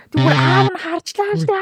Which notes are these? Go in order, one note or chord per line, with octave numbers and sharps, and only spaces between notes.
C3
D3
C3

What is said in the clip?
тэг бүр аав нь харчлаа шүү дээ.